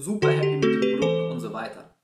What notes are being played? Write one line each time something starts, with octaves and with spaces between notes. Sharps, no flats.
D3 F#4 A4
G4
A3 C4 F#4 A4
G4 B4
E3 A4 C5